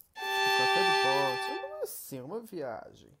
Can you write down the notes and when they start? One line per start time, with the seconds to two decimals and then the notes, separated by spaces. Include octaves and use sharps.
0.21 G4 A5